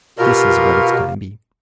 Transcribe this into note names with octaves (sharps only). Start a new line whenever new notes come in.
B2 F4 G4 A#4